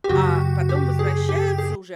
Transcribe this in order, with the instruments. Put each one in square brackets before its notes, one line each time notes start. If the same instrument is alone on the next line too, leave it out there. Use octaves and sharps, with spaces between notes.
[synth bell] G4
[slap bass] F#2 C#3 F#3 [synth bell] F#4
[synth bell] G4
G#4
G4
G#4